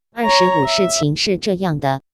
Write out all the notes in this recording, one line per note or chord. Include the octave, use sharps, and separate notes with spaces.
C#5 A#5
E5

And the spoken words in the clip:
二十五事情是这样的。